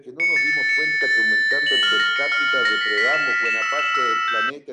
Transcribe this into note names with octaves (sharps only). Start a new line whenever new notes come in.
C#7
A6
A6
C#7
A6
A6
A6
A6
A#6
F#7
F6
A#6
C#7
F6
F6
A#6
B6
B6
E7
B6
E7
E6
E7
E6
E6
G6